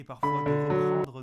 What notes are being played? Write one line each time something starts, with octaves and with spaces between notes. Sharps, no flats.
D3 B5
D3
F#3